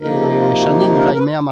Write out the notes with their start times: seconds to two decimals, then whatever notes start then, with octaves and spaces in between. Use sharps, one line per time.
0.02 C3 F3 A#3 D#4 A#4
0.21 A4
0.40 F4
0.60 F#4
0.79 G4
0.99 A#4
1.14 A#4
1.18 B4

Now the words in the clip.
שנים, אולי 100-200